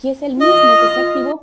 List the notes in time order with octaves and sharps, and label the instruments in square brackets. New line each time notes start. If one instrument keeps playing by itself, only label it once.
[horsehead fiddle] F4 [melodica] D#5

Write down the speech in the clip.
que es el mismo que se activó